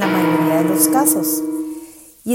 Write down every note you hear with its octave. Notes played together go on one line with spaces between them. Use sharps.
D#4 E4 A#4 B4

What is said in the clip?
la mayoría de los casos. Y